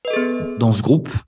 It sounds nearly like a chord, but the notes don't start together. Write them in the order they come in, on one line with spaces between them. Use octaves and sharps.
B4 D#5 A4 G#4 B3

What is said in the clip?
dans ce groupe.